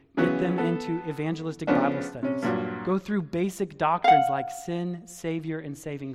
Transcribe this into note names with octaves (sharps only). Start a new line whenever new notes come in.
C#3 E3 F#3 B3 C#4
B3 A4
C#3 F3 A3 B3 C#4 D4
C3 C#4
G2 A#2 F#3
F5 F#5